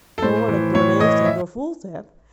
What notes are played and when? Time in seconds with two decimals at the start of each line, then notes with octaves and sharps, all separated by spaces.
0.18 A4
0.22 A2 C5
0.48 E3
0.74 A2 C#5
0.99 E3 D#5
1.25 E5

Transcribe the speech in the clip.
behoorlijk doorleefd en doorvoeld heb.